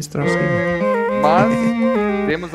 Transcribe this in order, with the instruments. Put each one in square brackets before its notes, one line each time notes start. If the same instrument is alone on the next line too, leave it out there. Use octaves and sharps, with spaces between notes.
[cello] F3 [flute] A#4
[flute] C#5
C5
C#5
C5
[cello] G#3 [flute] C5
[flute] A#4
[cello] G#3 [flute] C5
[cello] A#3
[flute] C5
[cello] G#3 [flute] G#4
[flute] G4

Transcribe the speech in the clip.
esse troço aí, velho. Mas Temos